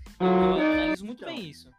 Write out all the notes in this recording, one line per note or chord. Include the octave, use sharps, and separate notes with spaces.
F#3 F4
D#4 D5